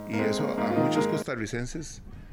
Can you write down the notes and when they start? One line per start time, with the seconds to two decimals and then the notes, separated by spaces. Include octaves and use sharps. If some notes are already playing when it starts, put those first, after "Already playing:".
Already playing: G#2
0.13 A#3
0.19 G#3 C4
0.38 A#3
0.57 G#2 A#3
0.70 F4
0.76 D#3 D#4
0.95 G#3 A#3 A#4